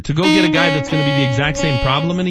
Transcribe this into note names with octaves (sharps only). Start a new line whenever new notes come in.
D#4
C#4
C#4
C#4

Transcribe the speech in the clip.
To go get a guy that's going to be the exact same problem in a